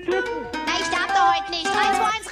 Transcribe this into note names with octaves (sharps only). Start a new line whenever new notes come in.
B4
A#4
D#4
E4
E4
F4
G4
G4
G#4
G4
F#4